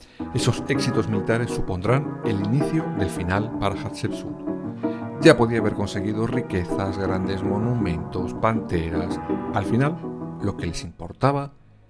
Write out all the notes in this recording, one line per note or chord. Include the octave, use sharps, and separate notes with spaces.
E2
C#3 G3
E2
C#3 G3
E3
B3 F#4 A#4
E3
B3 F#4 A#4
C#3
E3 B3 F#4 A#4
C#3
E3 B3 F#4 A#4
E3
A#3 E4 G4
E3
A#3 E4 G4
D2
D3 G3
D2
D3 G3
D3
F#3 C#4 E4
D3
F#3 C#4 E4
A#2
A#3 E4 A#4
A#2
A#3 E4 A#4
E2
B2 F#3 C#4 E4
E2
B2 F#3 C#4 E4
E3
B3 E4 G4 A#4
E3
B3 E4 G4 A#4
E2
B2 F#3 A#3
E2
B2 F#3 A#3
C#2
B2 F#3 B3
C#2
B2 F#3 B3
D2
D3 G3 A#3
D2
D3 G3 A#3
E2
B2 G3
E2
B2 G3
E3
B3 F#4
E3
B3 F#4
C#3